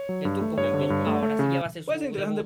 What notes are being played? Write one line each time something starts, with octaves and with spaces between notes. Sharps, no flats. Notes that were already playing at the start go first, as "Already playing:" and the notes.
Already playing: C#5
F#3
G2
A3
G2 C#5
D3
G2
A3
A3
C#3